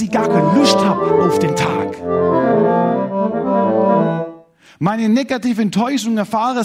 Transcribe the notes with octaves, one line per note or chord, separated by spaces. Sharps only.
E2 A3
G3 A#3
A2 E4
G3 G4
E2 G4
F4
E2
G4
G2 A4
G4
G2 A4
F3
G2
F2
F2
C3 G4
F4
C3
E4
E2 A#3
A3
F3 A#3
C3
G3
G3
A3
E2
A#3
G3 C4
A#3
A2
A3
G3
A#3
E3
A3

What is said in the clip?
ich gar keine Lust habe auf den Tag. Meine negative Enttäuschung erfahre,